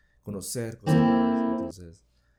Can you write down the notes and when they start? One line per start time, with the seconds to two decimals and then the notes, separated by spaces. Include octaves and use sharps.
0.86 A#3 C4 E4 A4